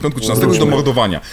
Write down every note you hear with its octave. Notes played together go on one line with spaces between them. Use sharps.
A2